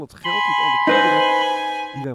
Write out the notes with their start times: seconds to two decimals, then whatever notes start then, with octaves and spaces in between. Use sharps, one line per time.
0.24 G#5 B5 C6
0.87 D#4 B4 C5 G#5